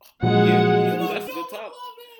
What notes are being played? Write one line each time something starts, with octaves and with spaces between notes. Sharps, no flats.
A#2 F3 F#3 G#3 F#5